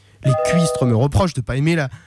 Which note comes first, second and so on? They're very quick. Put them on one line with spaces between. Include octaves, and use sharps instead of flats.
D#5 D#6 G5 B4 E5